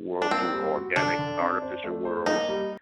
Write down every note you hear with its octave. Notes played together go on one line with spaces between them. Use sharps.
D4
A#3 C4
G3
F#4
D3 D4
D3
C4
C5
A3
C5
A#3 D#4
G3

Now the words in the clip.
world, to organic artificial worlds